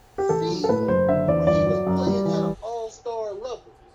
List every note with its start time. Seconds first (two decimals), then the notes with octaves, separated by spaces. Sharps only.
0.18 G4
0.29 A1 A4
0.49 F#3
0.64 A4
0.69 A2 B4
0.88 F#1 C5
1.08 D3 E5
1.28 E2 D5
1.47 G1 D5
1.66 F#3
1.87 F#2
2.07 G3
2.25 E3